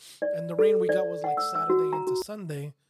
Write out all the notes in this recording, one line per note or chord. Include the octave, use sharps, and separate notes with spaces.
D5
A4
D5
F#5
E6
E6
F#4
A#5
F#4